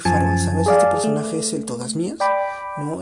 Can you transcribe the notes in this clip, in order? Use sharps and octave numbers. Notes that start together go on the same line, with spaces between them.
F#2 F3 G#5 A5
G#4 D5 F5
A3
D5 G5 B5 D6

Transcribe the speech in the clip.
farol, ¿sabes? Este personaje es el todas mías. ¿No?